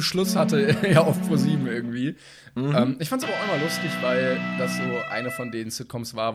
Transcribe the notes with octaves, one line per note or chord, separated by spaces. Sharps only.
F#3 A3
B1 E5 G5